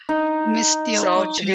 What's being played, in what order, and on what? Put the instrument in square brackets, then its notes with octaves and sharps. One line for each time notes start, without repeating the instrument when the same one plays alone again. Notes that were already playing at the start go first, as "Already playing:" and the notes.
[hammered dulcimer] D#4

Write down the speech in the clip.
missed the opportunity.